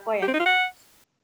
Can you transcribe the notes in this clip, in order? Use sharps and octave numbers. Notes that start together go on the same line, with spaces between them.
G4
C4
D#4
F4
F#5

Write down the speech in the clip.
kok ya.